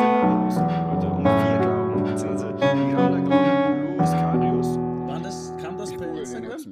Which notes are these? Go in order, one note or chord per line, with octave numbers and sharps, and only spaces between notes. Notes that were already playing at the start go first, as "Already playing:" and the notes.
Already playing: A3 B3
B1
E2
F#1
A2 C#4
F#4
G2
G2
C#3 C#4
F#2 B3
D3 C#4
D3
E2
B2